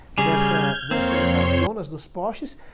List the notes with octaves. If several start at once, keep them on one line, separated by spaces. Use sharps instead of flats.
C#3 G3 G#4 F6 G6 G#6
F2 A#3 C4 C#5 C6